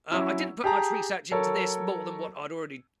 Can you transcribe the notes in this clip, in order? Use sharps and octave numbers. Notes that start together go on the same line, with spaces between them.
F#3 C#4 E4
G4 G#4 A5 A#5
F#3 A4 A#4 C#5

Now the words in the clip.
Uh, I didn't put much research into this more than what I'd already